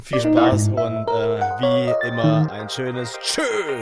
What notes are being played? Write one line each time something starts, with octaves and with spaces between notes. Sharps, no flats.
D5
D#4
E4
G#2
E5
A#4
F#5
C#5
D#5
A6
D#3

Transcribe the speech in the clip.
Viel Spaß Dank. und äh, wie immer ein schönes Tschö